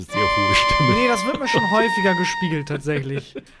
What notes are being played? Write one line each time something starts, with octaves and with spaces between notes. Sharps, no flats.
D5 C6
A#5